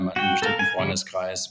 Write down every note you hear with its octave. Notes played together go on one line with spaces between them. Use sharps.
F#4 G5
A4 A#4 F5
G#5
C#3 F3 G3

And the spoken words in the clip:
man hat einen bestimmten Freundeskreis,